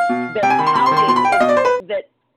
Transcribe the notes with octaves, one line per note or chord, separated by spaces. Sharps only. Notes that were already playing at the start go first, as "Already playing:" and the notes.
Already playing: F5
B2
C3 G5
G#5
D#3 B5
C6
C3 B5
C6
D#3
C6
B2 C6
B5
G5
F5
B2 D#5
D5
C5
B4